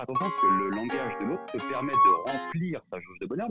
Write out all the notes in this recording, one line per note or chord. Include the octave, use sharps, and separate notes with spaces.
C#6
A#3 C#4 G#4 C6
C#6
A#5
A#3 C#4 G4 G#5
D#5
C#4 F4 G#4 F5
C6
C#6
C6
C4 F4 G#4 A#5